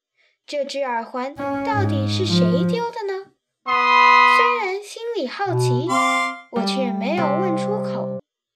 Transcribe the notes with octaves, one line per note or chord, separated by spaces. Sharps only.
C#4
G#2
F3
B3 B5 C6 D#6
B2
C4 F5 C6 D6
G3
C3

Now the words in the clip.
这只耳环到底是谁丢的呢？虽然心里好奇，我却没有问出口。